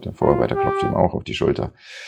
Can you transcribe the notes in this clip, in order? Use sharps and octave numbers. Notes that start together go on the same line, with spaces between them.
F4
G4